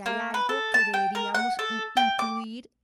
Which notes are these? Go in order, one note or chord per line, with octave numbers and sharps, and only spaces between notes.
A#3
B4
A4
A5
G5
A#4
F#5
A4
G5
D6